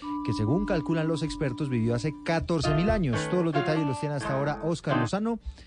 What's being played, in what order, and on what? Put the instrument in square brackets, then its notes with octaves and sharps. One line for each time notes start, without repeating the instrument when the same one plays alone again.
[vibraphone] D4 B5
[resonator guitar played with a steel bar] C3 A3 F4 D#5
D#3 A3 C#4 B4
D#3 F#3 F4 F5
D4
A2 G3 G#3
D3 F#3 A3 C4 D4 D#4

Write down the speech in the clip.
que según calculan los expertos vivió hace 14 mil años. Todos los detalles los tiene hasta ahora Oscar Lozano